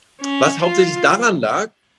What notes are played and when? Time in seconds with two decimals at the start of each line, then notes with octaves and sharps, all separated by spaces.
0.21 C#4
0.62 F4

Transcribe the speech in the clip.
was hauptsächlich daran lag,